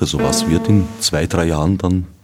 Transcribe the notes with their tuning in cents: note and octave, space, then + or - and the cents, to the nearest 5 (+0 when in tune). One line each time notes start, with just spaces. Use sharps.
A3 +40